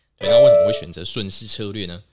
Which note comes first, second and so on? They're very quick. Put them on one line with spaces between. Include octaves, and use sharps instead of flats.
B4 D5 A4 E5